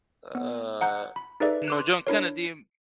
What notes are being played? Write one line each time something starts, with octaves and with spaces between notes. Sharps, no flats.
B3
F#5 A#5 F#6 G6
B5
D#4 G#4 A4 B4 D5 E5
C6 D6 F#6
D4 E4 A#4 C#5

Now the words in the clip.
آه، إنه جون كندي